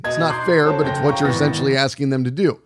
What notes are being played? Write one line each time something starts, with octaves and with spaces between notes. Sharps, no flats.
B2 D#5 G#6
A#5 C6 D6 F#6 G6 C7
C#4 F#4 A4 C5 C#5 A5
F#1 G5 G6 A#6
F5 G5 A#5 C#6
G#1 E3 B3 A6 A#6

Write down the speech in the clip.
It's not fair, but it's what you're essentially asking them to do.